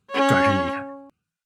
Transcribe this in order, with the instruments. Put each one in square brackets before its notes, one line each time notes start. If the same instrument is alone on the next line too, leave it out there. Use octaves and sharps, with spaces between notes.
[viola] C#4 C#5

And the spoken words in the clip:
转身离开。